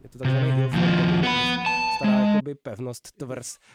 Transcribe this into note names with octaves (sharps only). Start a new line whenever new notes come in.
C3
D#2 F3
B3 B4
A5
G#3